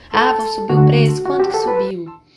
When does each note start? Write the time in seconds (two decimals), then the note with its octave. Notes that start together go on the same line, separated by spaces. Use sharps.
0.14 A4
0.69 D2 D3 A3 F#4
1.26 F#4
1.40 G4
1.54 A4
1.68 B4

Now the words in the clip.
Ah, vou subir o preço, quanto que subiu?